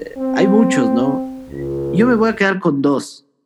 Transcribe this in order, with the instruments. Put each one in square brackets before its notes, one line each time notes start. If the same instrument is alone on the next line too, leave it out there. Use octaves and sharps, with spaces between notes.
[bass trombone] C4
C#2